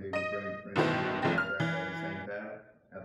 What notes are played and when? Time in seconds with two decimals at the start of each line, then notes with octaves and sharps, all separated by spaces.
0.13 D#5 D#7
0.76 A1 B2 D#3 B3 E4 C5
1.22 F1 B1 E3 F3 G#3 C4
1.38 F6
1.60 E3